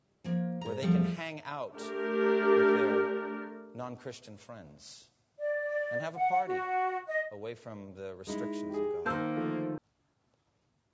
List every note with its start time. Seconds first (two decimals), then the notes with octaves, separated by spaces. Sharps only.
0.24 F3 A#3
0.61 G#2 A#5
0.82 E2 B2 F3 G3 A3
1.76 A3 D4 G4 A#4
5.39 D5
6.16 F#5
6.32 F#5
6.46 F#4
7.07 D#5
8.27 G#3 D#4 E4
8.70 G4 G#4
9.06 D#3 A#3 C5 A5 E6 G6
9.36 D3 F3 A3